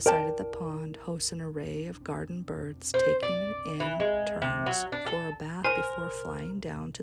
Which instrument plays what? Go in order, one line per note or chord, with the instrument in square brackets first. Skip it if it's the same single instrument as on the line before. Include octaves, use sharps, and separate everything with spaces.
[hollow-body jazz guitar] A#4 D5 G5 A5
[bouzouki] C5
D5
E3
G#3
C3
F#3
D4
A4
[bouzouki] A#4 [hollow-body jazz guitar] C5 [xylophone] G#5